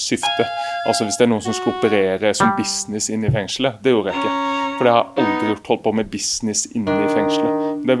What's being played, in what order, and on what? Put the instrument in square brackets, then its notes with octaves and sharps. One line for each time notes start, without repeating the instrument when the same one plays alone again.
[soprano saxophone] F5 [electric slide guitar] G#5
[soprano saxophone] F#4
[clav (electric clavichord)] G3
[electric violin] C#4 A#5
B3 D#4
[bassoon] D#3 [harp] D4